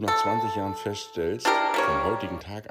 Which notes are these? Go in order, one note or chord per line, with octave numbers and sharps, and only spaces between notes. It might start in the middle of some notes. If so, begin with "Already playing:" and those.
A4
D4 E4 G4 A#4
G3 A#3 C#5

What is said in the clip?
nach 20 Jahren feststellst, vom heutigen Tag